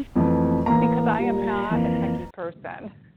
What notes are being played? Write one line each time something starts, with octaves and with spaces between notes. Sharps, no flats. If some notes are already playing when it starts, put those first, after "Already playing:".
F2 E3 A3
A2 E3 A#3 A#5
A#2 G3 A#3
F2 E3 A#3